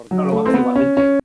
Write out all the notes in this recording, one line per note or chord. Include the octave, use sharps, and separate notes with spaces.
F#3
A3
C4
B3
C#4
C#4